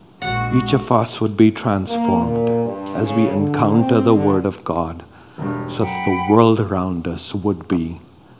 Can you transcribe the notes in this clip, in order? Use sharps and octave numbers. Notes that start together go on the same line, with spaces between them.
A#1 G#3 F#4 F#5
A#3
A#2
G2
C#3
D3
C4
D3
E1 G2
F#2 F#5 G5 B5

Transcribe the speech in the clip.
each of us would be transformed as we encounter the Word of God, so that the world around us would be